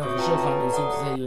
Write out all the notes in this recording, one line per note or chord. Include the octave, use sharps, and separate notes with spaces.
C4 F#4 C#5 E5 C#6 D#6
F4 B4 G5 A5 A#5
A4 B4 A5 A#5
D5
F#5 D#6
G4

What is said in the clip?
Aruch who seems to say you